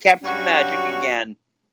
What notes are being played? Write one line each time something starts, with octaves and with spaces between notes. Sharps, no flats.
G2 F#3 C#4 F#4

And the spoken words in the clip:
captured the magic again.